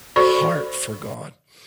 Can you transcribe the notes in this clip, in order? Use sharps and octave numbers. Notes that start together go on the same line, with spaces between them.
F#4 A4 C5 D5 B5 C#6